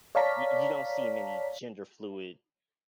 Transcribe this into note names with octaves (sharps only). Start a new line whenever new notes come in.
C#5 D5 F5 A5 A#5 B6